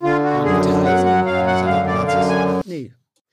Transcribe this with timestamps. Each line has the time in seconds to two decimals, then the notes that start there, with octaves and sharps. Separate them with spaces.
0.03 D3 F4
0.24 F#4
0.44 F#2 G#4
0.85 F#3 F#5
1.06 F#5
1.26 F#2 F5
1.47 F#5
1.67 D3 F5
1.87 D5
2.08 F#2 F5
2.29 G#5